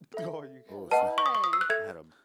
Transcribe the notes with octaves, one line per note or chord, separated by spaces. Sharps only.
A4 E5
B4 D#5 F#5 A5
C#6
D#6
C#6
D#6
E6
F#6
A4 E5 G#6